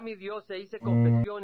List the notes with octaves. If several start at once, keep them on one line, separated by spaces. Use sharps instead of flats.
A#2